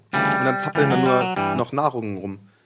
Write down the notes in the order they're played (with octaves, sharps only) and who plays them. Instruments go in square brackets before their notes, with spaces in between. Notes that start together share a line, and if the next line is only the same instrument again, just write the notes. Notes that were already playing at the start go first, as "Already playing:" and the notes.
[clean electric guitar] D2 C#3 E3 G3
C#2 C#3 E3 G3
F#3
G3
F#3
G2 E3 G3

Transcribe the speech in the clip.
und dann zappeln dann nur noch Nahrungen rum.